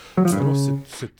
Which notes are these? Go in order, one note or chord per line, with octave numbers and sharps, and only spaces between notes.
F#3
F3
G2
C#3